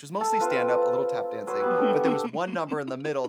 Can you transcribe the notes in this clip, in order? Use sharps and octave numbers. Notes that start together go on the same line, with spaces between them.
A4 A5
C4 F4 B4
A#5
F#3 B4 C6 E6
B3 G4 B4
D4 A4 A#4 G5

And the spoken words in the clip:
was mostly stand-up, a little tap dancing, but there was one number in the middle